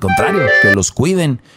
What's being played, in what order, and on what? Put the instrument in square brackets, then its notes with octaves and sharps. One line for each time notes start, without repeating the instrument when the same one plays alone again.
[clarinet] G5
A4
G4
C5
D5